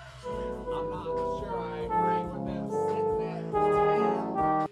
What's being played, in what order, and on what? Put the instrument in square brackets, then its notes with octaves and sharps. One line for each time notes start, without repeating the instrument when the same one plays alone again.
[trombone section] C2 B2 F#3 A3 B4
A1 G2 D#3 B4
E2 C3 E3 G3 B4
A#1 A#2 F3 A#4
A#1 G#2 F3 A4
C#2 C#3 F3 G#3
G2 D3 F3 A#3 A4
A1 A2 E3
D#2 D#3 G3 G#4
A1 A2 F#3 A3
D#3 G3 G4